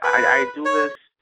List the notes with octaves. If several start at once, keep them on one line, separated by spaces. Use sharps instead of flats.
B4
C#5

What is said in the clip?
I I do this